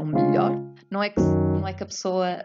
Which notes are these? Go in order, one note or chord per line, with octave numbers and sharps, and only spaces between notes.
C#3 G#3 C#4 F4
F#2 D#3 F#3